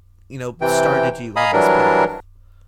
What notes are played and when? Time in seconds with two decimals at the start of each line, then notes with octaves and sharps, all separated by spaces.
0.61 C3 E3 G5
1.36 D#5 F5 G#5 A#5 B5 D#6
1.53 E3 F#3 G3 D4 A#4